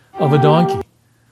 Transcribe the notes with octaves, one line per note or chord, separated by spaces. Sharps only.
A#3 G4